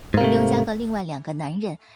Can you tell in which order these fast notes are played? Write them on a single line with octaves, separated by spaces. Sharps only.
G#2 A#3 C3 A3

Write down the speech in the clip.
刘家和另外两个男人